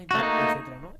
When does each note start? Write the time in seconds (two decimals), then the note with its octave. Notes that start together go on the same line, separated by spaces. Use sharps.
0.11 F#4
0.15 A3
0.19 A#3
0.23 D#4